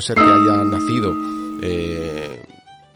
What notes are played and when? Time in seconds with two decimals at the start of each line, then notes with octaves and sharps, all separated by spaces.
0.16 A3 D#4 D#6 E6 C7